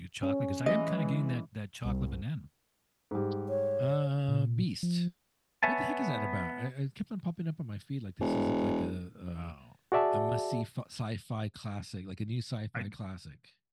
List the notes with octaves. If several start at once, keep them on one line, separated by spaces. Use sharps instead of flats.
C#4
E3 G#3 D#5
C2
G#2 G3
C#5
A#2
F3
B3 C#5 E5 G#5 A5
E1
F#4 G#4 D5 E5 A5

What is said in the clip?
a chocolate because I am kind of getting that that chocolate banana. Uh, Beast. What the heck is that about? I, I kept on popping up on my feed like this is like a a, Wow. a must see sci-fi classic, like a new sci-fi classic.